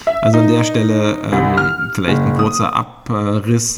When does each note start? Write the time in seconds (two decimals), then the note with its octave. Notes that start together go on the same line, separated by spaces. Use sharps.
0.07 E5
0.34 D#4
1.32 C2
1.57 F6
2.08 F#1
2.39 D#6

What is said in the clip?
Also an der Stelle ähm, vielleicht ein kurzer Abriss.